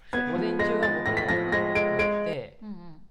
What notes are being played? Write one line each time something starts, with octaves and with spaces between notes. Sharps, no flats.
B3 G#6
F3
G#3 A#6
G#3 A6
A2 A#6
B6
F3 A#6
G#3 A#6
G#3 D7
G#3 D7